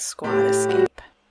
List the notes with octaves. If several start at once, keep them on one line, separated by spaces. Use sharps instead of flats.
A2 G4
G3 F#4